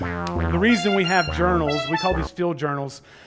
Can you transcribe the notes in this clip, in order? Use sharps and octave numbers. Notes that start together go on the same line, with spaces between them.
F2
E2
F5
F6
D#2
E5
A5
C2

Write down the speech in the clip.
the reason we have journals, we call these field journals,